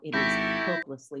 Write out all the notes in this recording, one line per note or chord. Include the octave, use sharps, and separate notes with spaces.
G#1 E4 F#4 G4 A4 G6 A#6 B6